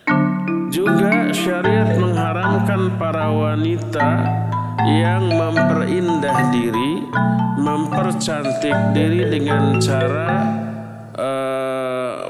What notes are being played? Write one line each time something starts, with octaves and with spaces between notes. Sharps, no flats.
D3 F#3 B3 D4
E4
D3 F#3 A3 E4
D4
E4
A2 F#3 A3 A4
B4
F#5
A2 F#3 A3 B5
A2 A3
A2 E3 B3 A5
F#5
B5
A2 A3 F#5
A5
E5
D3 F#3 B3 E5
A5
A5
D3 B3 F#5
B5
B2 F#3 A3 B5
A5
A5
D3 A3 F#5
E5
E5
A2 F#3 A3 D5
B4
B4
A4
A2 E3 A3 A4
F#4
B4
D3 A3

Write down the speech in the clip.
Juga syariat mengharamkan para wanita yang memperindah diri, mempercantik diri dengan cara uh,